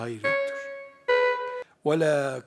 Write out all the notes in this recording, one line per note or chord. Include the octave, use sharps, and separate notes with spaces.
C#5
B4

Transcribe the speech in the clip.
hayır yoktur. La